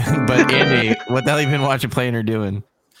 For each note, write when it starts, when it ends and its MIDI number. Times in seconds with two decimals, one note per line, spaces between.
0.06 0.51 49
0.06 0.51 57
0.06 0.51 60
0.06 0.51 62
0.53 0.82 52
0.53 0.82 55
0.53 0.82 59
0.53 0.82 70
0.53 0.82 91
0.88 1.67 78